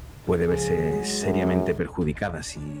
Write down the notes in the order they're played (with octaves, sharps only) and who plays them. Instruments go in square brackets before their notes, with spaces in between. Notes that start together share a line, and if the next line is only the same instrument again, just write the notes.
[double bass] C#2 F3 [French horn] G#4
[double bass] F#3 G#3
[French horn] F#2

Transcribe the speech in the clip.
puede verse seriamente perjudicada si,